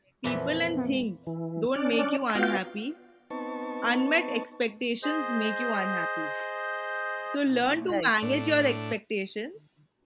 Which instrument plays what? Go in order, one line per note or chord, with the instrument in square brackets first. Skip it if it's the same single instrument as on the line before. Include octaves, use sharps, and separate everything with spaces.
[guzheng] F2 A#2 E3 F3 B3 E4
[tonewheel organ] E3
C#4 D4 D5
B3 F4 F#4 F5 G5
[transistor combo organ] B3 C4 D#4 A5 C#6
[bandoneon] G#4 C5 D#5 G6
[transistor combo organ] A2 D4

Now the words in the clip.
People and hmm things don't make you unhappy. Unmet expectations make you unhappy so learn to Right. manage your expectations